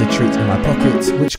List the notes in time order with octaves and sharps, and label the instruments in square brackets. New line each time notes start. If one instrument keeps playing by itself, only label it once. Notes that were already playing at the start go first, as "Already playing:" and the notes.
Already playing: [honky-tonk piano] A2 G#3 [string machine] C#4
[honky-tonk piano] E3
A2
[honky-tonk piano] A2 [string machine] B3
[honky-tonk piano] A2
[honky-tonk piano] G#3 [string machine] C#4
[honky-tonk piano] A2
[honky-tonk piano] F#3 [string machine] C#4
[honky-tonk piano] F#3